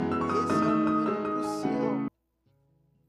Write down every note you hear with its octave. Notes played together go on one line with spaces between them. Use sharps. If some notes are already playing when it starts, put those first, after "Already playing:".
Already playing: F#2 E3 G#3 B3
E6
C#6
D#6
D#3 A3 D#4 D#6
D#6
E6
D#6
D#3 G#3 D#4 E6
D#6
G#5
C#3 E3 A3 C#4 F#5
B4
A4